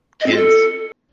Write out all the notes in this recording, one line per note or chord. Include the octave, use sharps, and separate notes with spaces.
D#5
C4
F4
A4